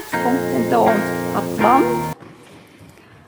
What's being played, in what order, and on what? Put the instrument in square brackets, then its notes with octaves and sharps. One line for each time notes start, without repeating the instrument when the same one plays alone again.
[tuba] F2 [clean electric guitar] A#2 A#3 D#4
[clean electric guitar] A#2 A#3 D#4
[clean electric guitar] D#2 D#3 C4 F4 A#4 [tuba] A#2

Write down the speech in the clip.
Es kommt dann hier an die Wand.